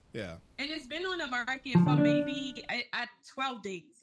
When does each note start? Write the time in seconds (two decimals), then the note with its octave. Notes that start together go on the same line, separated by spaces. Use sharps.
1.75 F3
1.86 D3
1.98 D4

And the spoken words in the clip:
yeah, And it's been on the market for maybe at, at 12 days.